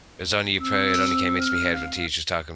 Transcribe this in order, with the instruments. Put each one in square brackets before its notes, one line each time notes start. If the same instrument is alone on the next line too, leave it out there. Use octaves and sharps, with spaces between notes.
[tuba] C4 [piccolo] E6
[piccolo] F6
F5